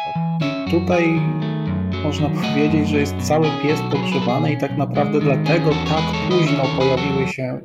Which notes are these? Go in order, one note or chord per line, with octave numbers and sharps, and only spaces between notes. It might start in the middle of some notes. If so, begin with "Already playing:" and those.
Already playing: E5 G#5
E3
C#4 C#5 E5
F#2 F#4
F#3 G#4
D#3
A3
F#2
F#3
D#3
A3 D#5 F#5
F#2
F#3
B2
C#4 G#4
B1 F#4 A4
A4
F#3 G#4 B4
C#5
G#4 B4
B2 A4
G#4
C#4
B1
G#3
D#3
C#4 G#4
E2 F#4 A4
C#5
G#3 G#4 B4
A4 C#5
D#3
B4 D#5
C#4 C#5 E5
A4 C#5
E2
G#4 B4
F#3 F#4 A4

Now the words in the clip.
Tak? I tutaj można powiedzieć, że jest cały pies pogrzebany i tak naprawdę dlatego tak późno pojawiły się